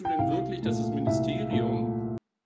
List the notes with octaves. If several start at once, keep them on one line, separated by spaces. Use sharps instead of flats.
G5
C2 F5
A#2 A3
C2 E5
A#2 A3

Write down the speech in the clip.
du denn wirklich, dass das Ministerium